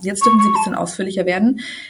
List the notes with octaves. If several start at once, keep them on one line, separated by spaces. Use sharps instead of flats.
C#6
C#6
A5